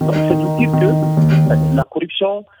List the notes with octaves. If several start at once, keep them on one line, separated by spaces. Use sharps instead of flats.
D#3
D#4
D#3
D#4
D#3
D#3
D#3
D#3
D#2
D#2
D#2
A#3